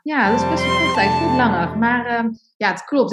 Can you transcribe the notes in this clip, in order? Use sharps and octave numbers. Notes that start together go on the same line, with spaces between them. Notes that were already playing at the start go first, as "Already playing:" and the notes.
F2 C3 G3 C4 A5
C6
F2 C3 A3 D4 A5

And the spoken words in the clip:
Ja, dat is best wel kort. Het voelt langer. Maar uh, ja, het klopt.